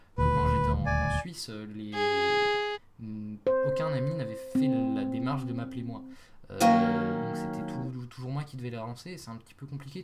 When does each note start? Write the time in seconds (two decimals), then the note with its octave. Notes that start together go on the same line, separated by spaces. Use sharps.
0.18 D#1 D2 B4
0.86 D5 G#5
1.94 G#4
3.47 C5
4.55 C4
6.60 D#3 F#3 A#3 C#4